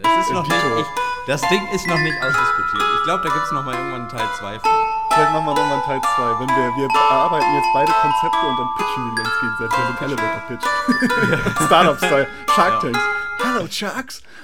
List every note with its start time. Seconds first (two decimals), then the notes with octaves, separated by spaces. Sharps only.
0.04 E4 B5
0.50 G#4 D5 F5
0.97 B4
1.43 F5 A5 C6
1.85 F4 B6
1.96 A6
2.10 G#6
2.22 F6
2.34 G#4 B4 E6
2.76 D6
2.80 G#4 E6
3.27 B4 D5
3.73 F4
4.18 B4 F5
4.64 A4 A5
5.11 E5 G#5 A5
5.51 B5
5.56 B4 A5
6.03 D5 F5
6.48 E4 B5
6.90 A5
6.94 A4 D5 F5 B5
7.40 F4 A5
7.64 A5
7.87 A4 C5 E5 A5
8.11 B5
8.33 E4 D6
8.79 G#4 B4
9.17 G#6
9.25 A4 F6
9.71 C5 F5 B5
10.18 E4
10.63 B4 D5
10.92 A6
11.00 G#6
11.10 B4 F6
11.56 D5 F5
12.02 G#4
12.48 D5 A5 C6
12.94 G#4 F6
13.39 B4 D5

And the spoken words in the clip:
Es ist Äh, noch nicht, Dito. ich, das Ding ist noch nicht ausdiskutiert. Ich glaube, da gibt es noch mal irgendwann einen Teil 2 von. Vielleicht machen wir nochmal einen Teil 2. Wenn wir, wir erarbeiten jetzt beide Konzepte und dann pitchen wir die uns gegenseitig in so einem pitchen wir. Elevator-Pitch. Startup-Style. Shark Ja. Tanks. Hello, Sharks.